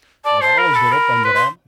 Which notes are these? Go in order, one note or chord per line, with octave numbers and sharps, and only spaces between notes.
D5 A5
C5 A5
A#4 B5
A4
A#4
B4 C6
C6